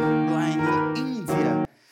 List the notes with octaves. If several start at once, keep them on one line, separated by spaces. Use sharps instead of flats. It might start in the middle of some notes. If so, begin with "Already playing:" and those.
Already playing: D#3 A#3 A#4
A#4
B4
A#4
D#3 F#3 A#3